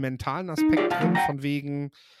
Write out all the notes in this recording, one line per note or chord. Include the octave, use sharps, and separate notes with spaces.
D#4
F4 G4 G#4 C#5 D5 F5
C2 F5 A5
F3 A3
F#5 G5 A#5